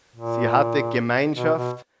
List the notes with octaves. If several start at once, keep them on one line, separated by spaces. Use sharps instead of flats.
A#2
B2
B2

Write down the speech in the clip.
sie hatte Gemeinschaft